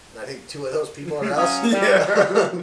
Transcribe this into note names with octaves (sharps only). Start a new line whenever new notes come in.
F#3 C#4 F5 D#6
G3 D5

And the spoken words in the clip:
and I think two of those people are us. Yeah.